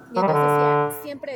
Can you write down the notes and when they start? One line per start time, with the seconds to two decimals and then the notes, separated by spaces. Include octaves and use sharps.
0.16 F#3
0.22 G3
0.27 D#3
0.33 D3